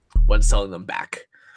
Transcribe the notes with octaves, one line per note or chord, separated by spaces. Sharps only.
D1